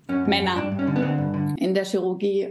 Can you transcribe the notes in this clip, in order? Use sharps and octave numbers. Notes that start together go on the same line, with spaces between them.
F#2 C#4
F#2
F#2
G2 D4
G2
C#4
D3
B3
D3 C4
G2
D3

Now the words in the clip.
Männer in der Chirurgie.